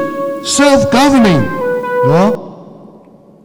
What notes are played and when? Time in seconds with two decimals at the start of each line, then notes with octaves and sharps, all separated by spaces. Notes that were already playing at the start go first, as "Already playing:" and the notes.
Already playing: C#5
1.17 C#5
1.39 C5
1.61 B4
1.83 B4